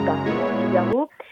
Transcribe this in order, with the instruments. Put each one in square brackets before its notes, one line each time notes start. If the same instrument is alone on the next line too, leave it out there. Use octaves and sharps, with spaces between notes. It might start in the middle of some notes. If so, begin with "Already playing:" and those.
Already playing: [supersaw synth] F#2 C#3 G#3 A#5
A#2 G#3 B3 E4 C#5